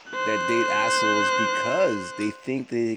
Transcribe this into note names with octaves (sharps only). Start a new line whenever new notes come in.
C5 F#6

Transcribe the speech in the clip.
that date assholes because they think they